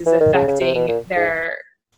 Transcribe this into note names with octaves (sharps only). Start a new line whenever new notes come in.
E3
D#3
C#3
C#3
C3
B2
A#2
G#2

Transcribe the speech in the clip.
is affecting their,